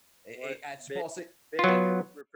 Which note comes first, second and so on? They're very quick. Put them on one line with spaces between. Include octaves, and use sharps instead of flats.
F4 F#3 B3